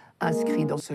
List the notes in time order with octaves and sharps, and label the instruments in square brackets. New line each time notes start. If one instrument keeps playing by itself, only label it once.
[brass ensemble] G#3 A#3 [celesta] A#4
[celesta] D4